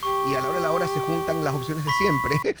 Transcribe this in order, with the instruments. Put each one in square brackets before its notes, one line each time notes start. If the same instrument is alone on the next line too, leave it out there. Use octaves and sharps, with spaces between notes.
[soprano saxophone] G4 [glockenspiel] C#6
[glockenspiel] B5 C#6 B6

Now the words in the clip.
Y a la hora de la hora se juntan las opciones de siempre.